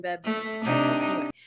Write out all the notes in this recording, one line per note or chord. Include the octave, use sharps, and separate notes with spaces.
A3
C3 D4 D#4